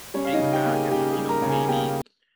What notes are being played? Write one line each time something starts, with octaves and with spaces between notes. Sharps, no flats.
G3 C#4 C#5
F5
D#4 D#5
C#3
G4 G5
A#3
G#4 G#5
C#3 G4 G5
G#4 G#5
G3
A#4 A#5
C#3
G#4 G#5
A#3 G4 G5